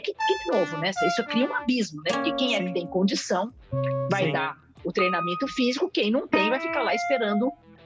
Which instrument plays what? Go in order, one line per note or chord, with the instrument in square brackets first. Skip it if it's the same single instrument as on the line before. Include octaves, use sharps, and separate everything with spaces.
[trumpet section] A5
D4
F5
D4
[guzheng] A#3 C#4
[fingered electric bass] C3 [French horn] C#5
[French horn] C#3
[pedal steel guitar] D#6
D#4
E4
F5